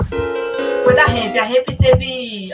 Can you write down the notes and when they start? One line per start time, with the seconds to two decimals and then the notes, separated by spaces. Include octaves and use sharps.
0.12 C#4 F4 A4 A#4
0.35 A#4 C5
0.54 C5
0.58 C#4 F4 G#4 B4 C#5
1.04 B3 D#4 G4 F5
1.17 E5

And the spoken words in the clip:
Foi da Ramp. A Ramp teve.